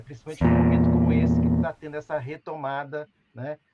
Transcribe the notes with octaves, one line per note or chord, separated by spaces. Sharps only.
E2 A#2